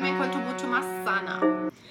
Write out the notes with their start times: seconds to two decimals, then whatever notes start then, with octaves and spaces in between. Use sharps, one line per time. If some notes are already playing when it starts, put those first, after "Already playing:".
Already playing: F#3 F#4 F5 A#5
1.42 D#4 G#4 C5 E5